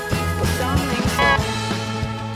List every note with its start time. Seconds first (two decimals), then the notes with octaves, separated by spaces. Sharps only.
0.16 F2
1.19 B1 C#5 G#5 B5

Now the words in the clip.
på Sanningsdagen.